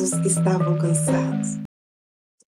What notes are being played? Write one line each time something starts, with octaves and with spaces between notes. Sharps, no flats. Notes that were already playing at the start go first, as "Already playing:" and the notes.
Already playing: C4
E3
E3
D#3
D#3
D#3 C4 C5
G#3